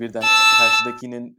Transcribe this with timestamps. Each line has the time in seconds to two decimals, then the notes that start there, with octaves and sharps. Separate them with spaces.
0.23 A5 E6